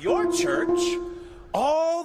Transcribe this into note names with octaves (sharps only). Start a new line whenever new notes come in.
F4
E4
F4
E4
F4